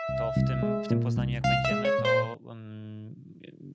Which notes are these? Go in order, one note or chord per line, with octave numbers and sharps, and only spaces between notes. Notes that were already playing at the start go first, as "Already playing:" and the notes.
Already playing: E5
C2
C2
G#3
A#2
C2
C2 F5
E5
G#3
C#5
A#2
C5